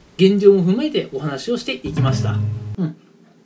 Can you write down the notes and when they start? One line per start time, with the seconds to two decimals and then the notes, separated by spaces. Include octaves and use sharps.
1.86 D#3
1.97 B2
2.07 G#2